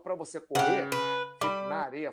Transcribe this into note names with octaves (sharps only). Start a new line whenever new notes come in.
C#3 G4 F#5
B4
G3 B5 D6